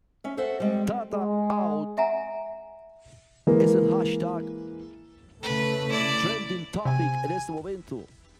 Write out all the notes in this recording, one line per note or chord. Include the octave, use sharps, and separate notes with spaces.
C#4 E5
A4 C5 E5 F#5
G3 G#3 C4
G#3
E5 F#5 G#5 A#5
E3 G#3 A#3
C#3 A3 B4
E4 D5
C3 G#5